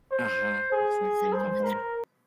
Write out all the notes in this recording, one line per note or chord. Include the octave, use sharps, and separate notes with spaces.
C5
G#4
C5
A#4